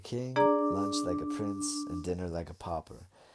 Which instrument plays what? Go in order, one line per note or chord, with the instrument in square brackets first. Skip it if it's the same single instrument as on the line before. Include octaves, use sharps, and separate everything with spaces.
[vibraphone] D4 D6 [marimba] G#4 D5 A#5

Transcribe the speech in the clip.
king, lunch like a prince, and dinner like a pauper.